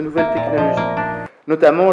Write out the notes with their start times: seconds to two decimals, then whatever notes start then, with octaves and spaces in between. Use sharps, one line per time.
0.17 A#3 E5
0.28 E5
0.37 A#2
0.47 D5
0.57 F3 D#5
0.77 A#3
0.97 D4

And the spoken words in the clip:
nouvelles technologies, notamment